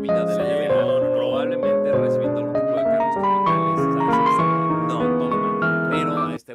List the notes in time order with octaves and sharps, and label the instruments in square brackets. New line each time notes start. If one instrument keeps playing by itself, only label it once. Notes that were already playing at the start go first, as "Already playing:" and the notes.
Already playing: [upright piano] G#3 C#4
[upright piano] F3 [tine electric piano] D#5
[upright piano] F#4 [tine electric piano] D5
[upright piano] B2 [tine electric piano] C5
[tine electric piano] C#5
C5
[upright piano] D4
B3
[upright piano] G#3 [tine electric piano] C#5
[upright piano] B2 [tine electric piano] C5
[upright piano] D4
[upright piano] C#3 [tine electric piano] D#5
[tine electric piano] E5
[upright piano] A#3
[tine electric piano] A#5
[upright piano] G3
[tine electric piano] B5
[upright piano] E3 [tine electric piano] C#6
[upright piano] C#3
[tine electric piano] A#5
[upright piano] A#3
[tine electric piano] B5
C6
[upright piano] E3 [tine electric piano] C#6
[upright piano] D#4
B3
[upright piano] G#3 [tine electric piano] C#6
[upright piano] E3 [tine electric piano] F6
[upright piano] D#4 [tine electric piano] E6
[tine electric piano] D6